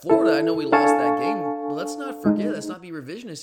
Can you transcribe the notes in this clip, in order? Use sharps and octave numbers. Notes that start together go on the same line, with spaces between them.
E4 A4
D4 A4 F5 G#5 A5 C#6
G#3 D#4